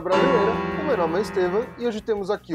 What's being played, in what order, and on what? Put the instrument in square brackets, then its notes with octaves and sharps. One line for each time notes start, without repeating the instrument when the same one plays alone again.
[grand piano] E2 F3 G3 C#5 A5 B5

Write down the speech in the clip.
brasileira. O meu nome é Estevam e hoje temos aqui